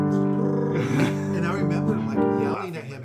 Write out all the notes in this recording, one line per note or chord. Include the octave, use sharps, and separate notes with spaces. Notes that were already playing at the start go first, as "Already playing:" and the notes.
Already playing: G2 D3 G3 D4
G2
D3 G3 D4
G2
D3 G3 D4
G2
D3 G3 D4
A2
G3 D4 G4 A#4